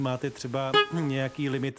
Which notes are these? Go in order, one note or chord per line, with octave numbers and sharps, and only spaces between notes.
G#4